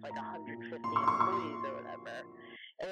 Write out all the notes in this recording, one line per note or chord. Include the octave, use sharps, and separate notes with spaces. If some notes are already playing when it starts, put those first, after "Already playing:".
Already playing: A2
A2 A#5
A#2
A#2 C6
C#6
C6
C#6
A#2 C#6
C6